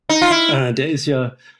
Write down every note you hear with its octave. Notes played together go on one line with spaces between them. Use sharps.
D#4
F4
E4